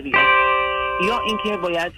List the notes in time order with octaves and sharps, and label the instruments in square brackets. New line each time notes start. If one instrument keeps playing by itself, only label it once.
[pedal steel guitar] G4 C5 D5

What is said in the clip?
بیام. یا اینکه باید